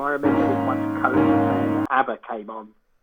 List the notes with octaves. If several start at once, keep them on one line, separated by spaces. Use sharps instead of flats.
G#2 D#3 A#3 C#4
G#2 D#3 A#3 C#4